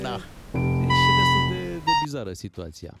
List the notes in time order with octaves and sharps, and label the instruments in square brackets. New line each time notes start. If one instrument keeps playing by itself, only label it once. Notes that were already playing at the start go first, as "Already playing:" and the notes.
[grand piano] F1 D7
[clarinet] B5
A#5